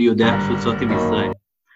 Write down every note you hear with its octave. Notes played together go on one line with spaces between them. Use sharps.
G#1 G2 D3 G3 A#5
F#2 D#3 F#3 A#3 D#4 B5